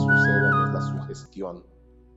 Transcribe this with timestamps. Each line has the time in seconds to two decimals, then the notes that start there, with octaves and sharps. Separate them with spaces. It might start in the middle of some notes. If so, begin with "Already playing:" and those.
Already playing: G#2 C#3
0.09 F#6
0.24 G#6
0.41 F#6
0.52 D#6